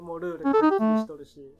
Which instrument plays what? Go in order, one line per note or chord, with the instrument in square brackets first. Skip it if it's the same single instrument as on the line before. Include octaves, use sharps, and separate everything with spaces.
[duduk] C#4
A4
D#4
G4
A3